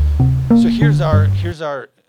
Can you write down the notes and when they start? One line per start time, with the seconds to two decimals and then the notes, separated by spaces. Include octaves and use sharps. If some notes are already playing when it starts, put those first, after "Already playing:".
Already playing: D2
0.20 C3
0.51 A#3
0.82 D3
1.13 G2